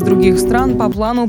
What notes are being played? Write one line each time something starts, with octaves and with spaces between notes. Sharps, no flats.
B2 F#4
G3
B2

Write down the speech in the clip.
других стран по плану,